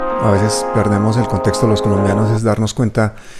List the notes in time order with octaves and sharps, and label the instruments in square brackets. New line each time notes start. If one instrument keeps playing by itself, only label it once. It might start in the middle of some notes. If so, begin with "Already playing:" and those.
Already playing: [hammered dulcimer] F3 C4 D#4
A#3
G#4
F4
D#3
C3
G#3
G#3
A#2